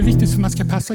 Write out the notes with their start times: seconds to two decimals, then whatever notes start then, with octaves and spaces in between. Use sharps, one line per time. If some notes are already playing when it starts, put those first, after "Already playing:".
0.02 B2 E3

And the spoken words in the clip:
är viktigt för att man ska passa